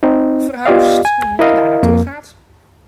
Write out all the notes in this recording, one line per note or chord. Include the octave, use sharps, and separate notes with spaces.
C4 D#4
B3 F4 G4 D5 D#5 F5
G#5
E4 A#4 D#5 F5
F2 A#3